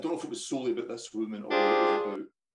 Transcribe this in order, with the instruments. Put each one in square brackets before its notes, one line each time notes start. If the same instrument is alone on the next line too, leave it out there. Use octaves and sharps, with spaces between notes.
[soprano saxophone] D4 [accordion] F4 G4 [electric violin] G#4 [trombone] C5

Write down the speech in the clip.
don't know if it was solely about this woman or whether it was about